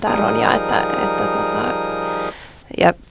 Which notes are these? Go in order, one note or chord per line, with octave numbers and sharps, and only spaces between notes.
F3 G3 D#4 G#4 A#4 D#6